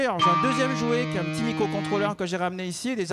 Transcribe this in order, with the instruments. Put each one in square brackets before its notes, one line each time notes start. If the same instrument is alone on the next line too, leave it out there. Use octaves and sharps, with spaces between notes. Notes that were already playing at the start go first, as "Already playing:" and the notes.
[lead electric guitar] D#3 [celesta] A#5 D6 G7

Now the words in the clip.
Alors, j'ai un deuxième jouet qui est un petit microcontrôleur que j'ai ramené ici, des